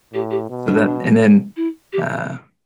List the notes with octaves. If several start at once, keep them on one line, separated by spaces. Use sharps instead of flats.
A2 G4
G4
B2
D4
E4
G4